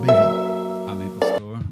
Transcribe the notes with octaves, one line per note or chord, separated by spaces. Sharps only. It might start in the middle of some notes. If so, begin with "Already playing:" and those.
Already playing: F#3 A#3
E5
D5